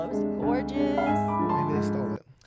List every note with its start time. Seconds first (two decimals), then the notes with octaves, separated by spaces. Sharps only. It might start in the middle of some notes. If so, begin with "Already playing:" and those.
Already playing: D2 E5 G#5
0.10 C3 G#3 D4
0.42 D2
0.74 C3 G#3 D4
0.98 F5
1.06 G#2 E5 G#5
1.28 B5 D6
1.39 F3 A3
1.49 A5 C6
1.72 G#2